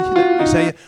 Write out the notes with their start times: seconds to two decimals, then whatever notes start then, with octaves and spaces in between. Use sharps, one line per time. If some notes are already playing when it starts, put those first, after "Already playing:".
Already playing: F#4
0.16 F4
0.39 D#4